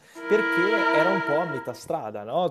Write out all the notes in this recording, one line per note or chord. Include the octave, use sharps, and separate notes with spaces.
E4 A#4